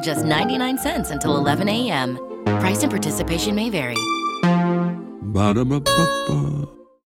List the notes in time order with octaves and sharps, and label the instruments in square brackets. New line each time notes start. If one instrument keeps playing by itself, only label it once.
[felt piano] A#2 D#3
F#2 G#4 G5
A4
B2 D3 D#3 F3
A#1 D#3
[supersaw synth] G#2
D6
F3
[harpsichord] C#5